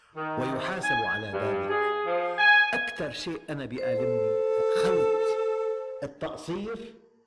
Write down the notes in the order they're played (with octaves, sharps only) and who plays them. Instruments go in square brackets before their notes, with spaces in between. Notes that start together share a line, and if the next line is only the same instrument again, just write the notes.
[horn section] D#3
C3
G#5
G2
G#4
F3
G#5
[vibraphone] C5
[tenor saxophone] A4